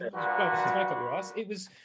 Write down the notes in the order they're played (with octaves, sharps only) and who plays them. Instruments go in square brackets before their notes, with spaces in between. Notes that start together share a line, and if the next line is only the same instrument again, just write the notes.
[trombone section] G2 A#2 F#4 B4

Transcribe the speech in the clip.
Yeah. I'm just blowing smoke up your ass. It was.